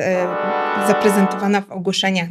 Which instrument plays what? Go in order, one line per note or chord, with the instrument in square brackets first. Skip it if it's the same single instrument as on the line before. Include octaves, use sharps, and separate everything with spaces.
[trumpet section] G3 G#3 B3 D4 F#4 A4